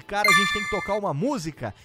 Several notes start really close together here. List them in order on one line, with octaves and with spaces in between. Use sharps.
C7 D6 A6